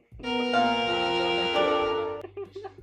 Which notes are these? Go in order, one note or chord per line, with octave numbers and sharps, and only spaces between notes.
B3 A#4
A#2 F5
F2 F3
D4 G4 A4 D5